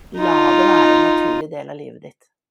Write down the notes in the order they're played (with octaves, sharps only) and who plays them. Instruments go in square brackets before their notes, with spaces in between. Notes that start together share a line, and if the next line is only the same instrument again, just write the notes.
[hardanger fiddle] D#4 F4